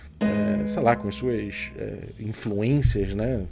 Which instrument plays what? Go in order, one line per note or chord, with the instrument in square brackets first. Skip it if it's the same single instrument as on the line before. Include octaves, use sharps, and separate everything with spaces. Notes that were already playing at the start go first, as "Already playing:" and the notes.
[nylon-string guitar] G#3 B4 D#5